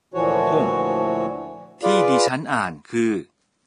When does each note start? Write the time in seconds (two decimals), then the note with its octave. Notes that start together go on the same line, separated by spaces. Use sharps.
0.14 D2 A#2 E3 F3 F#4 C#5
1.83 F4 G#4 B4 D5 F5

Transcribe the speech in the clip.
本。ที่ดิฉันอ่านคือ